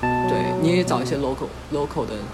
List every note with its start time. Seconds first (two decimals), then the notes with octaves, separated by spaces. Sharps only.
0.03 B2 A5
0.24 F#3
0.45 F#3
0.66 B2
0.87 B2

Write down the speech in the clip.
对你也找一些 local local 的